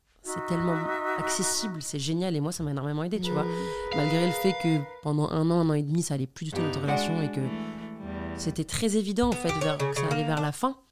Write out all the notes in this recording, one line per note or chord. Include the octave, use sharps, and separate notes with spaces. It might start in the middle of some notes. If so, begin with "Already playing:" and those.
D#4 F#4 E5
G#4 A#4 B4
F5
G2 B3 D#4 G4
G#3 D4 F#4 D5 F#5
E3 A3
E2 G3
B3
G4
C#5
C#3
C#3
A#3
D4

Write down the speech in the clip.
c'est tellement accessible, c'est génial. Et moi, ça m'a énormément aidé, tu vois. Malgré le fait que pendant un an, un an et demi, ça allait plus du tout notre relation et que c'était très évident, en fait, vers, que ça allait vers la fin.